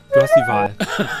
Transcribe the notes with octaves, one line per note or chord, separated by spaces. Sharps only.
C#5
D#5
E5
F#5
E3 G#3 G#5